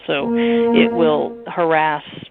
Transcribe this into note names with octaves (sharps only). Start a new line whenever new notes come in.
A#3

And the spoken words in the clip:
So it will harass